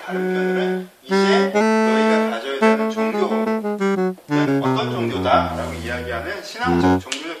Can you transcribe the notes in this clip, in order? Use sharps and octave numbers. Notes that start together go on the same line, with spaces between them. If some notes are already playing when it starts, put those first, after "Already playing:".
F#3
G3
G#3
A3
A3
A3
A3
G#3
A3
A3
G#3
G3
F#3
D3
C#3
C3
B2
A#2
F#2
F2
E2
F2
F#2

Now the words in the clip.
다른 표현으로는 이제 너희가 가져야 되는 종교는 어떤 종교다 라고 이야기하는 신앙적, 종교적